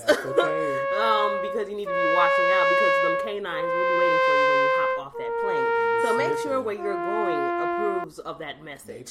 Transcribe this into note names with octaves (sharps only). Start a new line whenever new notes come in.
C#5
C#5
C5
A#4
F4